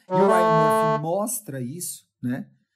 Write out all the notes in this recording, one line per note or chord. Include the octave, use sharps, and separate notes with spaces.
F#3
G3
A3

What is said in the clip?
E o Ryan Murphy mostra isso, né?